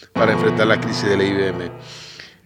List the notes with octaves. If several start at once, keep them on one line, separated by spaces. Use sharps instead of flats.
D#1 A#1 B2 A4 G#5 C#6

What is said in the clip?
para enfrentar la crisis del IBM.